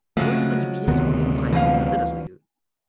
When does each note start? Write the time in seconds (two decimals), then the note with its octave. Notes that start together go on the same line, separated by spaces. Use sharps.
0.17 C#3 F3 F#3 G#3 A3
0.88 D2 C3 D#3 B3
1.52 B2 E3 F3 F5